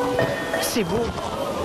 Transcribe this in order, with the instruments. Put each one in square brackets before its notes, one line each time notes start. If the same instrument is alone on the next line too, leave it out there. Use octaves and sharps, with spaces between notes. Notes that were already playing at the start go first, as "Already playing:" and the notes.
Already playing: [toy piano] C#4 [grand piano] B4
[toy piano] E5
E5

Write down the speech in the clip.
C'est beau,